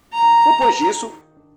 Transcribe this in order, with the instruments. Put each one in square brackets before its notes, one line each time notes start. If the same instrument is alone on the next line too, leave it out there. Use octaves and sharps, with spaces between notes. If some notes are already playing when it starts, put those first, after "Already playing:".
[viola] A#5